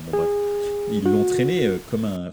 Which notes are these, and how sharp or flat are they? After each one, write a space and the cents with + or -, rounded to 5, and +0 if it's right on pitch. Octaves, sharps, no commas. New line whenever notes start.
G#4 -25
F#4 -30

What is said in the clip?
Bon, bref. Ils l'ont traîné comme un.